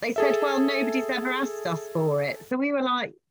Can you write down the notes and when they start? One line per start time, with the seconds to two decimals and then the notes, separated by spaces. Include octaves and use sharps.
0.16 G#4 A4 E5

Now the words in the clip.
They said, well, nobody's ever asked us for it. So we were like,